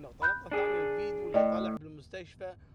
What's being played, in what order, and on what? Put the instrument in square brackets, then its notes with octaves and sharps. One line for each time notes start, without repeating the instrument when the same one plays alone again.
[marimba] B5 F#6 G6
[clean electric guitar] D4 G#4
[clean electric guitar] A2 [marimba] D5 D#5 G5